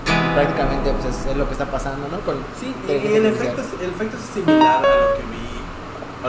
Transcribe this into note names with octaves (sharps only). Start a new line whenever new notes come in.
C3 E3 G#3 B3
D#4
A#5
C#5